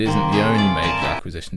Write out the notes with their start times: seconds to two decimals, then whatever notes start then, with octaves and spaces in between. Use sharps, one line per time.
0.05 D#3 A#3 C4
0.32 C3 A3 C4 G#4
0.54 F4 D5
0.82 A#4 C5 D5 G#5 A5
0.99 A#2 B3 E4 G4 D#5